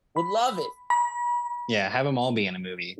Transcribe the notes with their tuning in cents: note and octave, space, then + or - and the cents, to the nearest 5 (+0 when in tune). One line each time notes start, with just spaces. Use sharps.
B5 +5
B5 -40